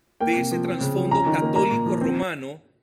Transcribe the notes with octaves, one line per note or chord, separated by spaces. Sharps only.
A#3 G5
C3
F3
C4
C#3
F3
C#4 A#5
D#3
A#3
A#3 A#5
A#2
F3
C4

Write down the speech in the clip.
de ese trasfondo católico romano,